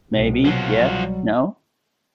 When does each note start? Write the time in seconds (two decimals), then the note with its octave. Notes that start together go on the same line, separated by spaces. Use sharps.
0.13 C2 B2
0.45 F3 F#3 F#4
0.76 F#3 G3